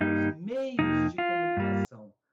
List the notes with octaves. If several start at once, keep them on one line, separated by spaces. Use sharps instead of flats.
G2 G3 A#3 D#4
F2 C3 F3 A#3 D#4
F4
G2 G3 A#3